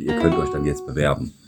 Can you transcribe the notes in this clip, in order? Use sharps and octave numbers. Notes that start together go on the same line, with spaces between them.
A#3
E4
F#4